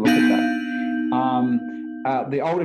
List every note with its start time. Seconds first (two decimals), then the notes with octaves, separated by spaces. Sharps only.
0.05 B3 D4 D#4 F5 G6 F#7